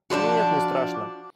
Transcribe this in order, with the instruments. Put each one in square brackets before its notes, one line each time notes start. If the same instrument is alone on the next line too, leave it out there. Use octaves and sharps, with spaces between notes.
[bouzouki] F3 D4 F4 F#4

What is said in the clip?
Нет, не страшно.